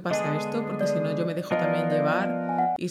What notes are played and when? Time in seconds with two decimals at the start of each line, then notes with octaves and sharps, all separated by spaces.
0.11 D3 G#3 B3 D4 G#4 D#5
0.81 D5
1.51 F3 B3 F4 A#4 D#5
1.64 D5
1.92 D5
2.49 G#5
2.59 F#5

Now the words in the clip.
pasa esto, porque si no yo me dejo también llevar y